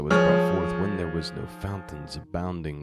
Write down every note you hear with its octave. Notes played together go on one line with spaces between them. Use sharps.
F3 G#4 C#5 F6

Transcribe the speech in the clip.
was brought forth, when there was no fountains abounding